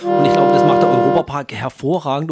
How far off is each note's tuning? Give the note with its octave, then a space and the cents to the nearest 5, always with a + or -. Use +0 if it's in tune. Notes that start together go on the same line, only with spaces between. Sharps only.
D#3 +0 G3 -5 F4 +15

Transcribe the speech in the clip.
Und ich glaube, das macht der Europapark hervorragend.